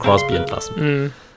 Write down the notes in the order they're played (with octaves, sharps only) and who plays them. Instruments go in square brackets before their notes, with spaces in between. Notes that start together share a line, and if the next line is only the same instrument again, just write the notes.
[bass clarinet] C#3 [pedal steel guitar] C4 A#4 C#5
[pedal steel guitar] C6
A#4 B4
A4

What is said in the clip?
Crosby entlassen. Mhm.